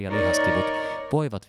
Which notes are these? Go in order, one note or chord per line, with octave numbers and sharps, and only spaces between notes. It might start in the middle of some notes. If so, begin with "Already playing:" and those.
D#4 A#4 C#5 D5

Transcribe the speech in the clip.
ja lihaskivut voivat